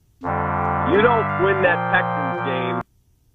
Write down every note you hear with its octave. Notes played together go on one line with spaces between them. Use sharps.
F2 D3 G3
G2 D3 G3 E5
F5
A#2 F3 G5
A#2 F3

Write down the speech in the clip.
You don't win that Texans game,